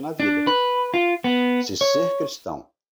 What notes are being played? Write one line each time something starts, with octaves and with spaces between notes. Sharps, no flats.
D4
B4
F4
B3
C#5